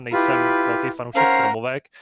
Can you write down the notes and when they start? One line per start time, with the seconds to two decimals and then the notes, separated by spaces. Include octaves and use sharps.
0.12 E4 F4 G4 B4
1.15 C#4 A#4 C5 F5 F#5